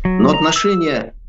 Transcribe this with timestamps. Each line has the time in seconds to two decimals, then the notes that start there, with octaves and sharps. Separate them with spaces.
0.05 F#3
0.34 A#5
0.56 E6